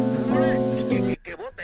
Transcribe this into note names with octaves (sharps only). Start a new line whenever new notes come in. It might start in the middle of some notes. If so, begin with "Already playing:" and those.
Already playing: B2 A3 C4 F#4 C5
B2 A3 C4 F#4 C5
B2 G3 B3